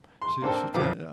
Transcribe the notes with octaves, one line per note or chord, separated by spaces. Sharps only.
C6
A#3 C4 D4 A4 G5
A1 F2 A#2 F3 F#3 D6